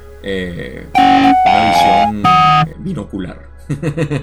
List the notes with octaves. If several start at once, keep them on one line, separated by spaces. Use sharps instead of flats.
C#4 F#5 G5
F#5
F5 G5
G#5
D#3 F#5 D#6